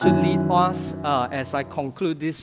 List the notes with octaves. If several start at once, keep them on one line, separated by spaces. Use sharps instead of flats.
F#2 D#3 E3 E4 G#5 F#6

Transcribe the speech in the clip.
to lead us uh, as I conclude this